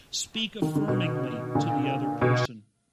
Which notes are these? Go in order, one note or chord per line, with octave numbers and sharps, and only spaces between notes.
D#3
D3
B2
A#2 D3
B2